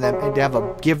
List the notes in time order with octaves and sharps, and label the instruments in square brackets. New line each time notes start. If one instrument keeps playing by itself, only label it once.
[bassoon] G#3
F#3
G#3
G#3
F#3
F#3
G#3
F#3